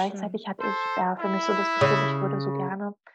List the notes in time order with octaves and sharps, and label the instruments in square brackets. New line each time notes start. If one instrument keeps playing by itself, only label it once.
[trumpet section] A4 C5
E4
[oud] C#3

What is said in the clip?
gleichzeitig hatte ich ja für mich so das Gefühl, ich würde so gerne